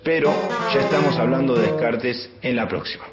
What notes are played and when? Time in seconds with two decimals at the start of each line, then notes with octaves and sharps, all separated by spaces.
0.24 F#3 G3
0.49 A#3
0.58 F3 A3
0.70 G#3
0.80 G3
0.90 E3 F#3
1.56 D#3 F3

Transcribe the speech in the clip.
Pero ya estamos hablando de Descartes en la próxima.